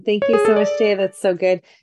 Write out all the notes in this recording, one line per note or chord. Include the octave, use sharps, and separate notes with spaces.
C#5
G#4
A4
D5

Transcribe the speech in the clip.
Thank you so much, Jay. That's so good.